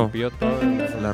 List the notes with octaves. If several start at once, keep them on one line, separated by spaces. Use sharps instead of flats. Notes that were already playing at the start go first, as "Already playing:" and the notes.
A3
C4
D4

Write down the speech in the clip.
rompió todo, la la